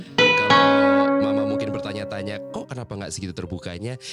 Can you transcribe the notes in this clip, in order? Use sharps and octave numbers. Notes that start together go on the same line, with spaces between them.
B4
C#4